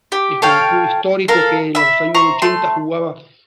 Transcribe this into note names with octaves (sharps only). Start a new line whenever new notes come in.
G4
A4 C#5 F5 G5
A4 A#4 F5 A#5
E5 B5
C5 A#5 C#6
A3 C6